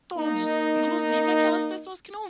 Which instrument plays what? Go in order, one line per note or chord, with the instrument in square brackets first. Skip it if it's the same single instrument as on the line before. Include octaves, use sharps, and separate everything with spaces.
[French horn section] A#3 D#4